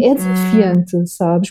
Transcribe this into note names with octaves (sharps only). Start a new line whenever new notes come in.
F#3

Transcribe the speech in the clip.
É desafiante, sabes?